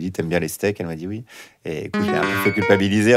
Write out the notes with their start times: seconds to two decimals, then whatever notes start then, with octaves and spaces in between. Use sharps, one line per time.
1.94 G#3
2.08 F#4
2.23 G2
2.45 C#7
2.62 A#4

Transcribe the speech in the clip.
dit, t'aimes bien les steaks? Elle m'a dit oui. Et du coup, je l'ai un peu fait culpabiliser